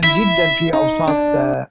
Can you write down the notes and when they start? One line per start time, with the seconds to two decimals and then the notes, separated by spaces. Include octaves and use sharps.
0.03 E4 E5
0.73 D#4
1.07 D4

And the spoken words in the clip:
جدا في أوساط آه،